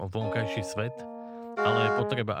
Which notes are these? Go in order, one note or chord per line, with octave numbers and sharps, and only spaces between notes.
C#4 A#4 D#5 A5
A#3
G#3 F#4 G#4 F5